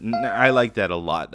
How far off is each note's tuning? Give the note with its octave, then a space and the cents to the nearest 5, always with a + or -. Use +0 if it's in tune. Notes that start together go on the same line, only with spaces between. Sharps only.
F5 -20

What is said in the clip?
And I like that a lot.